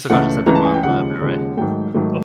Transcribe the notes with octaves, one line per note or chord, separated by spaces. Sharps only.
C#2 C#3 E3 A3 F#5
C#2 C#3 E3 A3 A#5
A5
G#5
G5
D#2 C#3 F3 G#3 F#5
D#2 C#3 F3 G#3
G#2 D#3 F#3 A3 G5
G#2 D#3 F#3 A3